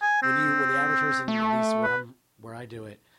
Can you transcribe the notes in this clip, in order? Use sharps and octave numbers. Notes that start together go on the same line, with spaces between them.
G#5
C4
A3
B4